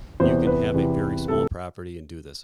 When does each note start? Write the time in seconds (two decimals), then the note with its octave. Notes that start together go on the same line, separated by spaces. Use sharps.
0.20 E2 C3 E3 B3 C5
0.47 B4
0.74 E2 C3 E3 B3
1.28 C3 E3 A3 A4